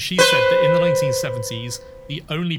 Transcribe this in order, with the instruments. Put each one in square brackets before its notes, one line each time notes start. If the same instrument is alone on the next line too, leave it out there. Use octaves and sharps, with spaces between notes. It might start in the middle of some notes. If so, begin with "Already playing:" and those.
[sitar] B4 C5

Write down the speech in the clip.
she said that in the 1970s, the only